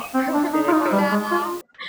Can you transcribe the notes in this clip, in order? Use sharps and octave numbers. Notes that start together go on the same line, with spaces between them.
C4
D4
D#4
F4
D#4
G3
G#3
F4